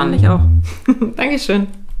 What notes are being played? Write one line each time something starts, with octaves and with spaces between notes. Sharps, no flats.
G2
F3
E2